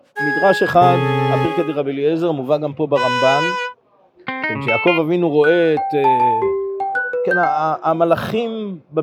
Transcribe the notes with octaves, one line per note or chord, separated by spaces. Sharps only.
G#4 G#6
C3 C#4 G#4 A4
B4
C4
D#4
C#3
A4
F4
F#6
G5
A5
A5
G4
G5
F#6
B4
G6
G5